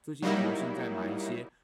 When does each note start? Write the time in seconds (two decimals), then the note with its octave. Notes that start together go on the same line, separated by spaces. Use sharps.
0.22 F#3 G3 A#3 D#4 E4